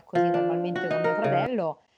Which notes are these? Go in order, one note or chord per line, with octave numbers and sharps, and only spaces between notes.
F3
D4
F#4
D#4
A#4
C#3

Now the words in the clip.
così normalmente con mio fratello